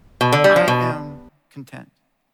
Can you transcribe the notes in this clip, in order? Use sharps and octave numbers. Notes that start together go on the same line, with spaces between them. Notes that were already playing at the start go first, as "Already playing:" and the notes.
B2
D3
G3
F3
B2